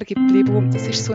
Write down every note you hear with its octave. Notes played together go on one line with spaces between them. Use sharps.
C4
B2
A2 A4 C5